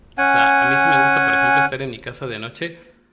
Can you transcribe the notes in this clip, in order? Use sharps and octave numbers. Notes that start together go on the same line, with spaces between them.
C#4 F#5 G#5